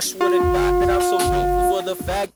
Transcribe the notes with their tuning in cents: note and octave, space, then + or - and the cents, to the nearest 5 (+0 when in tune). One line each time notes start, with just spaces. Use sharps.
F4 +40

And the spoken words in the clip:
swear to God that I'm so grateful for the fact